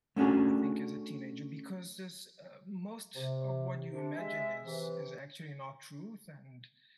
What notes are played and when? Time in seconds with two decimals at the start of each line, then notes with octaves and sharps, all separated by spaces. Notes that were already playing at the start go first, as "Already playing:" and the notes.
0.16 A3 C#4 D4 F#4 G#4
3.16 C3
3.92 C3 D4
4.17 G#3 E5
4.64 C3 E3